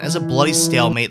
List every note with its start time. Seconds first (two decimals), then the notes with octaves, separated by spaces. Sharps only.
0.01 E3
0.41 E3